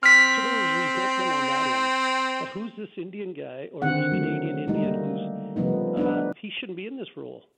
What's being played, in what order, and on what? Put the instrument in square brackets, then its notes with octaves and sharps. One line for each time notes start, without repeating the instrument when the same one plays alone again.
[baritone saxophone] C4 [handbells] F6 B6
[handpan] D3 D#3 C4 F#5
F#3 A3
G3 A3 D#4
A#3
C#3 F3 G3 A3 B3 D#4
B3 D4 D#4 B4